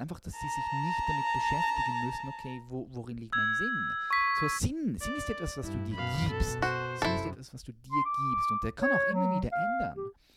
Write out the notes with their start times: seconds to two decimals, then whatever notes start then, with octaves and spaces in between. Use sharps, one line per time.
0.37 A5 A#5
3.33 E6 G#6
4.11 C#6 B6
5.01 D5
5.63 G2 E4
5.94 F#2 B2 F5 B5
6.29 B2 A4
6.62 F#4 C5
7.02 F#2 C3 E4 A4
7.92 C6
8.05 D6
8.82 C#5
9.12 F#3
9.52 F5
9.96 G4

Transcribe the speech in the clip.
Einfach, dass sie sich nicht damit beschäftigen müssen, okay, wo, worin liegt mein Sinn? So Sinn, Sinn ist etwas, was du dir gibst. Sinn ist etwas, was du dir gibst und der kann auch immer wieder ändern.